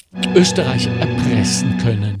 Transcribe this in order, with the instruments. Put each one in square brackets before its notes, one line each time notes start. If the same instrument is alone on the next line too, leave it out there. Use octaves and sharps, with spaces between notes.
[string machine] F#2 A#2 B3 G#5 A5